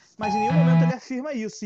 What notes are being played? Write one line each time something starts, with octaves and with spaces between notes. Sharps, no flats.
G#5
E3